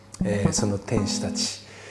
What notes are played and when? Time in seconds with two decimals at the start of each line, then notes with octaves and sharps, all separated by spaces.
0.21 F#3
0.33 G#3
0.44 D#3 F#3
0.58 G#3 B3
0.97 G#3 B3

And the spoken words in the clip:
えその天使たち